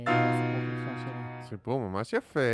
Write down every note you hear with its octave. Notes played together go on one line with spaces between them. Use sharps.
B2 D#4 F4 F5 E6 A6